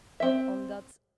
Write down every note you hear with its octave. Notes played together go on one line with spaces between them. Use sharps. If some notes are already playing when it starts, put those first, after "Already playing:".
C4 E5